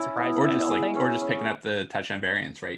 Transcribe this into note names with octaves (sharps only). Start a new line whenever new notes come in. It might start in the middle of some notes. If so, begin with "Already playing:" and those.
Already playing: C#4 E4
B3
E5
G#4
C#4
C#4